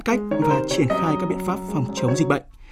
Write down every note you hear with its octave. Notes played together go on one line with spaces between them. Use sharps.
G#3
D#3 C#5
A#4
C3 C5
C3 C#5
F#2 D#5
F#2
F#2
F#2
G#3
F#2
C5
F#3 C#5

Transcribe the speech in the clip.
cách và triển khai các biện pháp phòng chống dịch bệnh.